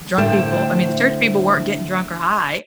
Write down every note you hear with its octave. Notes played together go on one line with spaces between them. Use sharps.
A2 D3 A3 C5 G5 A5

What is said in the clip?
drunk people. I mean, the church people weren't getting drunk or high.